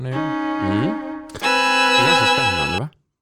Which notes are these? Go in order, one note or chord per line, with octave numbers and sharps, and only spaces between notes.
C#4 D#4
C4 B4 G#5 E6 F#6